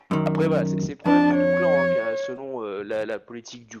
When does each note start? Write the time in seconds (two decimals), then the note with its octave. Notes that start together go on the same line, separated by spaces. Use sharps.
0.11 F#2 D#3
1.06 F2 D4 A5
1.35 C#5